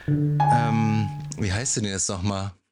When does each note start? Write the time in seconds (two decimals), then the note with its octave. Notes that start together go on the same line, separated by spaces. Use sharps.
0.08 D3
0.40 G#5